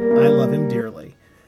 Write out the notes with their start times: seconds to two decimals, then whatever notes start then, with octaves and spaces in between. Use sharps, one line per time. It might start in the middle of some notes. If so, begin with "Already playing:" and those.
Already playing: G3 A#3 A#4
0.11 G3 A#3